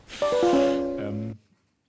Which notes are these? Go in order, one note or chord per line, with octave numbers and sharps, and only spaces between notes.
D5
B4
F4
C#4